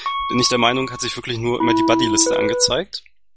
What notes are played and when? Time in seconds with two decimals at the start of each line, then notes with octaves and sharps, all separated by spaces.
0.06 C#6
1.60 E4
2.26 B4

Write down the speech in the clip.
bin ich der Meinung, hat sich wirklich nur immer die Buddy-Liste angezeigt.